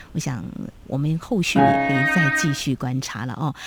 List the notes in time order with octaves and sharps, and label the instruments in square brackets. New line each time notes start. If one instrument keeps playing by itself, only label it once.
[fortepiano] C#3 G#5 [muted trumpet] D#4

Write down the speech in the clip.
我想我们后续也可以再继续观察了哦。